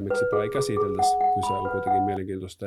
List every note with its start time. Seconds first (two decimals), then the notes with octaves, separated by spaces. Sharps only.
0.10 B4
0.33 G#4
0.55 G#4
0.76 G#4
0.99 F#5
1.21 F#5
1.43 B5
1.65 B4
1.87 F#5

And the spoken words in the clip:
miksipä ei käsiteltäisi. Kyse on kuitenkin mielenkiintoista